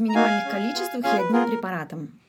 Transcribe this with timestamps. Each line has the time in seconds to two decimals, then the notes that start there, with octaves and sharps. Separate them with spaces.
0.09 A#5
0.15 A#3 D#4 F#4 F5 G#5
0.45 C#4 G#4
0.74 B3 F4 G#4
1.03 C#4 F4 G#4 F5 G#5
1.18 B4
1.33 B3 F4 G#4 A#4